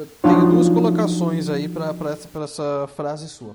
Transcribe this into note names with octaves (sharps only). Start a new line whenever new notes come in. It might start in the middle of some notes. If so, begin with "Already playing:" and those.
F3 F#3 D4 D#4 F4 C#5